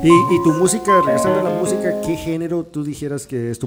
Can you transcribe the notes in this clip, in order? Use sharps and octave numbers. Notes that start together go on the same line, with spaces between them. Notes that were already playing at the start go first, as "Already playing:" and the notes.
Already playing: C#4 F#5
C6
F4
C5
F#5
C6
A#3 C#4 D#5
D#3 F#3 D#4
F3 G#3 D#4
G#3 C4 G#4
D#5
D#4